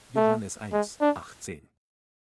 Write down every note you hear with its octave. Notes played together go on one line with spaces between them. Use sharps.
A3
G#3
D4